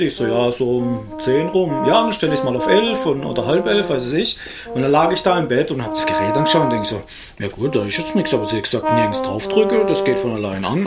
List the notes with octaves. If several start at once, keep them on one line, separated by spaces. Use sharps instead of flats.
G3
C4
D#4
D#4
C4
D#4
C4
F3
A#3
D#4
A#3
D#4
C4
D#4
D#4
C4
G3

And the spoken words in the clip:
Ich so, ja, so um 10 rum. Ja, dann stelle ich es mal auf 11 und, oder halb 11, weiß ich. Und dann lag ich da im Bett und habe das Gerät angeschaut und denke so, ja gut, da ist jetzt nichts. Aber sie hat gesagt, nirgends draufdrücke, das geht von allein an.